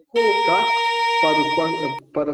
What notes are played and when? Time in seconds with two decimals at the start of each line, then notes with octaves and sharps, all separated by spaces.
0.15 A#4